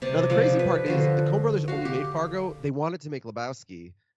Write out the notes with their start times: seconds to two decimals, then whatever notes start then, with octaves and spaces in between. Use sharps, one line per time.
0.02 C3 G3 D5
0.30 F3 G3 F#5 D6
0.59 B4
0.86 D3 F3 F#4
1.68 F#4 F5
1.85 G4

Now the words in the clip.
Now the crazy Mhm. part is the Coen Brothers only made Fargo. They wanted to make Lebowski,